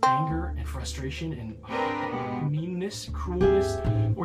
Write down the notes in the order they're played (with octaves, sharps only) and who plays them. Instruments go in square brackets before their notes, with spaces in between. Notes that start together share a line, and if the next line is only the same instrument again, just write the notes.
[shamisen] C4
[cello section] C4 D4 G4 G#4 A#4 B4
B2 G#3 B3 G4
[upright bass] G2 C4 [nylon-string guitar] G4 G#4 E5
[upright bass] A1 G#2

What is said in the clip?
anger and frustration and uh, meanness, cruelness, or